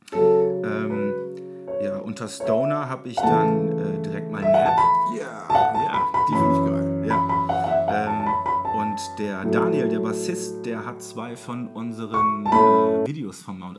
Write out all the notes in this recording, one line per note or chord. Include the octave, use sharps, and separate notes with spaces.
C#3 F#3 C#4 A4
B4
C#5
C#5
E5
F#5
C#3 E3 A3 A5
E5
F#5
A5
B5
A5
F#5
A5
B5
B5
F#2 E3 C#4 B5
B5
B5
F#5
F#5
E5
F#5
A5
A5
B5
B5
A5
A2 F#3 A3
C#6
A5
A2 A3 C#4 B5